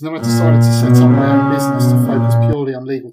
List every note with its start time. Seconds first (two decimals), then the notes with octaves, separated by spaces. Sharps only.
0.19 A#2
0.81 B2
1.11 C#3
1.72 B2
2.02 A#2